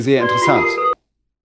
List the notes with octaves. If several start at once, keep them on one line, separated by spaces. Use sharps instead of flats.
F#4 B4 D5 C6
F4 G4 C7
A4 A#4 A5 C7
A4 B4 D#6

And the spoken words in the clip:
sehr interessant.